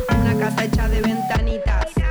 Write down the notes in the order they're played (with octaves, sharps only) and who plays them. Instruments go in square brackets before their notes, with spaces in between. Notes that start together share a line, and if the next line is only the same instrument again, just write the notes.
[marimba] C#3 F3 G#3 A3 B3